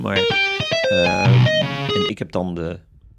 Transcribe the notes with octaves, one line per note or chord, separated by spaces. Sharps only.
A#4
G4
D#5
E5
C5
G#5
B1
D#5
C#3
G#4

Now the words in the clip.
Maar, uh, en ik heb dan de